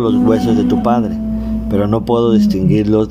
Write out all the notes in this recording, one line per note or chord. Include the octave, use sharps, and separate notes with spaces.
B3
B3
A#3
B3
A3
A#3
A3
G#3
F#3
D3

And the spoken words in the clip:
los huesos de tu padre pero no puedo distinguirlos